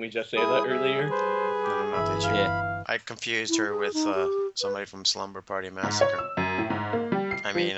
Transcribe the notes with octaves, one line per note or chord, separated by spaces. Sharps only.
G3 E4 G#4 D#6
E5
B4 C5
G4
G1 E3 E5 B5
F5
E4
G#4
D#4
G4
B4
G#2
C#5
E6
F#2
A2
G#2
A#3
G3
C7
F3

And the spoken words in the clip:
we just say that earlier? No, no, no. Did you? Yeah. I confused her with uh, somebody from Slumber Party Massacre. I mean,